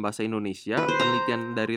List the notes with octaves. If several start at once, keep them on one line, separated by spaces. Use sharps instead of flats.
B4
C5
A#5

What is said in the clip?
bahasa Indonesia, penelitian dari